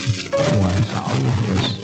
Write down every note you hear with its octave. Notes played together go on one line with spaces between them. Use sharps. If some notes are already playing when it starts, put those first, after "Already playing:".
Already playing: F#2
G#1
C#5
D#3 D5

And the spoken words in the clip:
Masya Allah, yes.